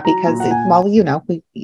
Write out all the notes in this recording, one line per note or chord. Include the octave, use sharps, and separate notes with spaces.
F#3 A#5
A#2
F#5
A#2 G#5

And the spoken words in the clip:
Because it, well, you know, we